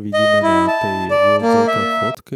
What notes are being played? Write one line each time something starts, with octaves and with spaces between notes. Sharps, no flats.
D#5
E4
A5
D5
A#3
E5